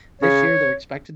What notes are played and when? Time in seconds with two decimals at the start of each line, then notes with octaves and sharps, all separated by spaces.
0.22 C#3 C#5